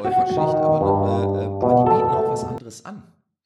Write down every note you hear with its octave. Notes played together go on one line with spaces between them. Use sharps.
F#4
D#3
G2
B2
A4
A3